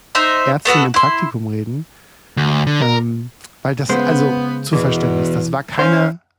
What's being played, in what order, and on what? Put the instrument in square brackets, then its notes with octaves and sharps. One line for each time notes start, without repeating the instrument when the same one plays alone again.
[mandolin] D#4 C5 E5
A3 B3 F#4 A4
E4 C6
[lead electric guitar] D2
D3
A#4
[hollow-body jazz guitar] C#3 G#3 C5 [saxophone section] B3
[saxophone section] E2 B2 [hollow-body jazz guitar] E3
[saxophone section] C#4 F5 [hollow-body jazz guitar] C5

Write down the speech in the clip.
Ärztin im Praktikum reden. Ähm, weil das, also zu Verständnis, das war keine,